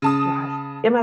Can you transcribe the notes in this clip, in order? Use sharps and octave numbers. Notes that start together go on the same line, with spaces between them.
C#3 A5 D#6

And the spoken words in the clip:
du hast immer